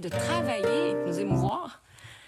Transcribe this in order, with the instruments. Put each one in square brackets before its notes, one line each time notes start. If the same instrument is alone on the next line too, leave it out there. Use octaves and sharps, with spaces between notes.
[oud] F#2 A#2 A#3 [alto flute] D5
[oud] C3 D4 [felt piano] A#4
[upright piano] C2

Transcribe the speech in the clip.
de travailler et de nous émouvoir.